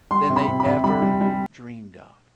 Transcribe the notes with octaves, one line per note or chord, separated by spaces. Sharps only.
G3 C6
C3
B5
C3
B5
C3
G3 B5
G3
G3